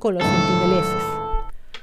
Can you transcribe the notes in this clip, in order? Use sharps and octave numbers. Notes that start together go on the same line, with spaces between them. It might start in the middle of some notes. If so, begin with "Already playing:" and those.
G#1 C#2 A2 F#3 A4